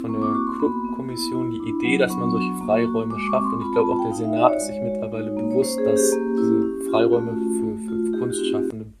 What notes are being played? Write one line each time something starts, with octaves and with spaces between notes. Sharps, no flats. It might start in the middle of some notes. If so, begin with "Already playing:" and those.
Already playing: C4 E4
A#3 C#6
D6
F#4 C#6
C6
B3 B5
B3
E4
E4
D4
F#3
B3 C#6
F#4
A#3
F#4
G#3 D6
C#6
C4
C6
F4 B5
A5
F4 A5
G5
D#4 F5
E5
F#4 D5
C#5
G#3
F#4
D#4
A#3
C#5
C#4 C5
G#4
C#4
G4
A#3
E4
C#4
F4
A3 F#4
F#4
A3
F4
D#4 G4
F#4
C4